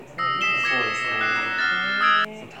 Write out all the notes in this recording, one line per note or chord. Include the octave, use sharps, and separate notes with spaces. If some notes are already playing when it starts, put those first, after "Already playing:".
D#6 E6 A#6 C7
D#6 B6 C7 E7 G7
D6 G#6 A#6 C#7
F#6 C7
F6 A6
D#6 E6 G#6 D7